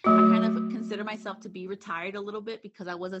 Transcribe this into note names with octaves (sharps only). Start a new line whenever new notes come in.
F#3 A3 F#4